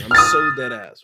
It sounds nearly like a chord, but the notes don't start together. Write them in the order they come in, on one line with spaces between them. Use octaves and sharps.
F6 A6 D#6